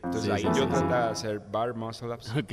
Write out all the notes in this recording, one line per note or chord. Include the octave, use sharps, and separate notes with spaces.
F2
E3 A3 B3
F2 C#3 E3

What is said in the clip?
Entonces ahí yo trataba de hacer bar muscle-ups,